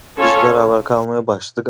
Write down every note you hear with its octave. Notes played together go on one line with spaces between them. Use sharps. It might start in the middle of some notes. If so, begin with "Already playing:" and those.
C#4 F4 A4 C#5